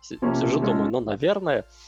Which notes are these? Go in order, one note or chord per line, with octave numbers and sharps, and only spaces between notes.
C3 F3 A#3 C#4
G#3 C#4 F4 A4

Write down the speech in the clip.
сижу, думаю, ну, наверное,